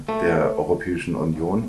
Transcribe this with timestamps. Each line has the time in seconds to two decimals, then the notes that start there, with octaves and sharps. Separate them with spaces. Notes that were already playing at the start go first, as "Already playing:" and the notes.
0.08 A3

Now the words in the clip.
der Europäischen Union.